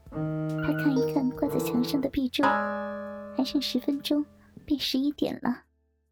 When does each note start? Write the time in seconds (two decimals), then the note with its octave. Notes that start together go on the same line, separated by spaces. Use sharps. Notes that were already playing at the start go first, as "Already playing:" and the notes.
0.12 D#3
0.58 F6 F#6
0.96 A#4
1.44 D3 E3
2.43 G#3 C#5 D5 G#5 A#5 B5 E6